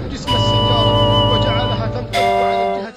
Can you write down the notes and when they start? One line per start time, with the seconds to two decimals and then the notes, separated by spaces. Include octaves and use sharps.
0.27 G#1 A#2 D4 B5
2.14 G3 F5